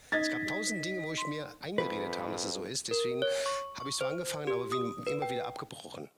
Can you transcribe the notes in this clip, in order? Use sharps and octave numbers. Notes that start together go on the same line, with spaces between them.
D#4 D#5 G#6 A6 B6
C6
F2 B4
A#4
C#5
C#6
C#6
C5
G4
D#6
B4
G5